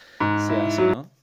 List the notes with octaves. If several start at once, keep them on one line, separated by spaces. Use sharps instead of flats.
G#2
E4
F#3